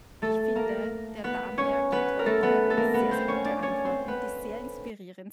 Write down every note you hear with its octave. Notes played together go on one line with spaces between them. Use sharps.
A3 A4
A#3 A#4
B3 B4
C#4 C#5
B3 B4
A#4
A3 A4
B3 B4
A4
A#3 A#4
B3 B4
C4 C5
C#4 C#5
D4 D5
C#4 C#5
C4 C5
B3 B4